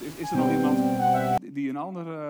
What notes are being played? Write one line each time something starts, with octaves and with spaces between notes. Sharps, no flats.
G#5
B2 G3 C4 G5
G5
F#5
E5